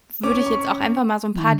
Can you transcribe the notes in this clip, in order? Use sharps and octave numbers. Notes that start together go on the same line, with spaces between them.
C#4 D6
C#6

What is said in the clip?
würde ich jetzt auch einfach mal so ein paar mhm.